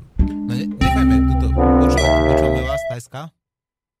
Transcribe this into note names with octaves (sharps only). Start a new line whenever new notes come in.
G#3 D4
C#2 C3 C4
D3 F3 B3
D#2 E5